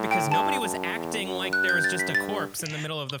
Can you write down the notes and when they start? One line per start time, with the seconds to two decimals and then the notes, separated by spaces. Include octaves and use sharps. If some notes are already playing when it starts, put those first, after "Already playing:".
Already playing: A2
0.11 G5
0.31 G2 A5
0.61 F#2
0.93 E2
1.23 F#2
1.53 F#6
1.69 G6
1.84 A6
1.99 B6
2.14 G2 A6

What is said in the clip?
Because nobody was acting like there was just a corpse in the middle of the